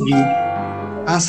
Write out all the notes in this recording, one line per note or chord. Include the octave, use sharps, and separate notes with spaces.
E3 F5 G5
G1
G2
G#3